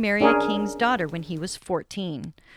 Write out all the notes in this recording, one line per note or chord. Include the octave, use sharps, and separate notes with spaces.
C#4 D4 G#4 A#4